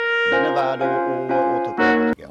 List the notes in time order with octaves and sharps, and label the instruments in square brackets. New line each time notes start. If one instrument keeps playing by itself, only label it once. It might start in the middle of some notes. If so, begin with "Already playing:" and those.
Already playing: [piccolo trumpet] A#4
[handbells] C#4 F4 C5 F5 G#5
C#4 F4 C5 F5 G#5
C#4 F4 C5 F5 G#5
[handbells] A#3 D#4 A#4 C#5 [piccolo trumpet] F#4